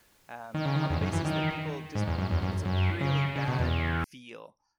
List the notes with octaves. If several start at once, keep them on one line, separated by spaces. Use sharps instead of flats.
D#3
C#3
D#3
E2
F#2
E3
D#3
G#2
E2
F#2
E2
F#2
F#2
C#3
C#3
B2
E2